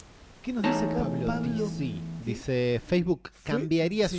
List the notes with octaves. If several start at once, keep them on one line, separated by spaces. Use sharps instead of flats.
E2 A3 D#4 C#5 A5 A#5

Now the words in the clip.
¿Qué nos dice acá Pablo, Pablo? DC. Dice, Facebook fue- cambiaría sí.